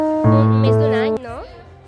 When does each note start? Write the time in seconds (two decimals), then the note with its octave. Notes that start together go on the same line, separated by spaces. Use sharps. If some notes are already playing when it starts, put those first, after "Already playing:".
Already playing: D#4
0.24 A2
0.66 A3